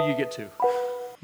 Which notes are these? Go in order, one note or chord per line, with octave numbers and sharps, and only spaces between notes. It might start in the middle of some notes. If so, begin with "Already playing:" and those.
Already playing: B4 E5 A5 D#6
B4 F#5 B5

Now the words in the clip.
You get to.